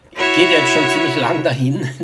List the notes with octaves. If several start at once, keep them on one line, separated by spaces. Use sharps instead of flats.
E4 F#4 C#5 E5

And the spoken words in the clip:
geht ja jetzt schon ziemlich lang dahin,